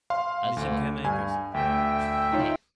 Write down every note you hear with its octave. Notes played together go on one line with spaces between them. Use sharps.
F5 C6
D2
G2 G#5
D2 E5 G5
D#4 F4 C#5